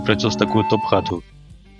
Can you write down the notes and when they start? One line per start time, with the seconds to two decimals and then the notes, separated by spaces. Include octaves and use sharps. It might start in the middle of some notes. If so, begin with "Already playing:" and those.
Already playing: B2 G#3 C#4
0.28 A5
0.83 C#2 C#3 F3